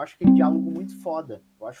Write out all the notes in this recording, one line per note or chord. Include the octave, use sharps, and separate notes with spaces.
G3 C4